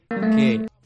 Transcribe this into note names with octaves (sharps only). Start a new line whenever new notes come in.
A#3
G3
A3